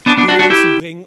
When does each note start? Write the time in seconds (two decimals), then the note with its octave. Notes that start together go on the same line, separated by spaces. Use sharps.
0.06 B3 D4
0.17 B3 D4
0.28 D4 F#4
0.39 D4 F#4
0.50 E4 G4